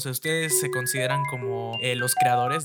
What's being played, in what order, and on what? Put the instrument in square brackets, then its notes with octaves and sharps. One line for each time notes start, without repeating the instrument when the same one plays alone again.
[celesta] B6
F#4
G#6
D#5
B5
C7
G4
F7
G6
F#5
D#6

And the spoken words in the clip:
sea, ¿ustedes se consideran como eh, los creadores